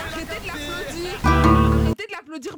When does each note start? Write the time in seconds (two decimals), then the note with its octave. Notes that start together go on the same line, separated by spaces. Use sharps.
1.24 D2 A#3 E4 G4 B4
1.44 A2